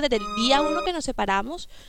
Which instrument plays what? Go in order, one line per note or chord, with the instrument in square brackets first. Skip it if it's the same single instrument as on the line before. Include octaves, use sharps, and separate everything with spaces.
[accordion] G#3 [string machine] D#6
[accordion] G3 D#4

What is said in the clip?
desde el día uno que nos separamos,